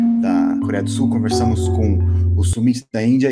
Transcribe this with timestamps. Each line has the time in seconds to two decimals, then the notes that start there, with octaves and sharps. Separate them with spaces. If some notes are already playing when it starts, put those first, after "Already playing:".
Already playing: A#3
0.27 C#4
0.62 G#2
0.96 A#3
1.31 F2 F#4 F#5
1.66 F2
2.00 F2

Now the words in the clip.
da Coreia do Sul, conversamos com o Sumit da Índia.